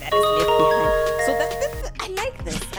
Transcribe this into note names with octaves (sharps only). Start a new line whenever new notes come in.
G#4 D#5 C#6
D#6
D#6
A#4 D#5 A#5
C#6
G#6
A#4 D#5
A#4 F5 A#6